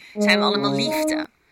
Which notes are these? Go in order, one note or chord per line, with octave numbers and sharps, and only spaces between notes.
G#3
C#3
D#4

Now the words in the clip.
Zijn we allemaal liefde?